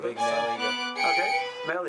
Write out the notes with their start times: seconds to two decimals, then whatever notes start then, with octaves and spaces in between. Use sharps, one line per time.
0.18 D5 G#5
0.58 B3 D6 F#6 D7
0.97 G#4 G5 C#7 D7
1.33 B4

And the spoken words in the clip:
The big but- male ego. Okay. Male